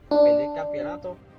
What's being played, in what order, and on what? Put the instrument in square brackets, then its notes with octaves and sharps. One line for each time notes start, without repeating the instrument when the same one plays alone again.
[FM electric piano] D4